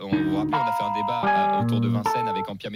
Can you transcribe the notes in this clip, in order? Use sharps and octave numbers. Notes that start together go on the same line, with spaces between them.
D2 D#4
F5 A#5 B5
G3 G#5
A#2
A4